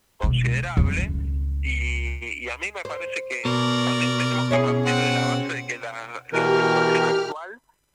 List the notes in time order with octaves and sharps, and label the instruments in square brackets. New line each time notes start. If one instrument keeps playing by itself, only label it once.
[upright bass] B1 G#3
F2 F#3
C#2
[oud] C5
[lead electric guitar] B2 [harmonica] A#4 D5
[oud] C#4 E4 G#4
[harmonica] C4 F#5
[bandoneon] B2 E3 A#4 [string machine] G4 F6